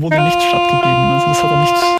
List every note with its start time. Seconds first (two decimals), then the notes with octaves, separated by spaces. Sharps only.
0.11 D#4
0.18 F4
0.83 F4
1.82 F4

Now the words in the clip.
wurde nicht stattgegeben. Also das hat er nicht,